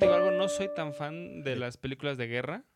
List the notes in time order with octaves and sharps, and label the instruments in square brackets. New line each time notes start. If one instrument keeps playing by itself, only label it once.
[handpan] D5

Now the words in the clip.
te digo algo, no soy tan fan de las películas de guerra.